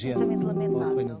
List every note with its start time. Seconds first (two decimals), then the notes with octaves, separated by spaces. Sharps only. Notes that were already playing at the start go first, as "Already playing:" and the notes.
0.15 F#3 B3 D4 F4 G4
0.42 E3 F#4
0.56 G4
0.68 G#3 C4 E4 F#4
0.84 G4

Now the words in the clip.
Foi absolutamente lamentável.